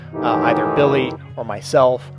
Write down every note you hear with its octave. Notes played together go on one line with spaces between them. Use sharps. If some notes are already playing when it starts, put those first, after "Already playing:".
A2 D#3 E3 F#3 D#4 G4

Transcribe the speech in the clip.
uh, either Billy or myself